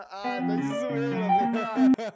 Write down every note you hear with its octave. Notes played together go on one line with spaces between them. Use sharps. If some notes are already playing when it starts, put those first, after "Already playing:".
B3
F2
C#3
D5
C#3
F#3
G5
A#3
E5
C4